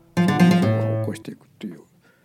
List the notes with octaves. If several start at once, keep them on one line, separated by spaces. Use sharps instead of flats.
F3
D3
F3
F3
A2